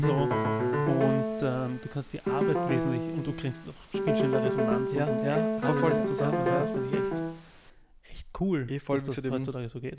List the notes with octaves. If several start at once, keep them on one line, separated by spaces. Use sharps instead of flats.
D3
B2
A2
A2
B2
D3
E3
A3
G3
G3
F3
E3
G3
A3
G3
A3
G3
A3
G3
A3
A3
B3
B3
A3
G3
A3
F3
F3
A3
G3
G3
E3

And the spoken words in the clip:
so. Und ähm, du kannst die Arbeit wesentlich und du kriegst auch viel schneller Resonanz ja, und, ja, alles voll, zusammen. Ja, das finde ich echt, echt cool, eh voll, dass das heutzutage so geht.